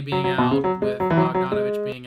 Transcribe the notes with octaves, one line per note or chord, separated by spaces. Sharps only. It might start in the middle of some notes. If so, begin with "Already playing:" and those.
F#3
F#3
B2
C#3
F#3
G#3
F#3
E3
F#3
F#3
G#3